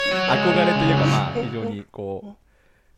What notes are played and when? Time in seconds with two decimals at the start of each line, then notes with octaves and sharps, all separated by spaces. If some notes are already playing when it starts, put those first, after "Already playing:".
Already playing: C#5
0.11 F#3
0.33 G#3
0.54 G#3
0.76 C#3
0.97 F#3